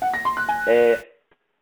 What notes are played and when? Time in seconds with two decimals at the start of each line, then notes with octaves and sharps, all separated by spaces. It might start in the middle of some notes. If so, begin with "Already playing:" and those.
0.02 F#5
0.14 A#6
0.25 C6
0.37 F#6
0.49 G#5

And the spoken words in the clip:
É,